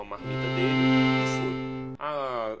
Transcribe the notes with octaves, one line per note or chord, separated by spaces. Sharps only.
C3 C4 A4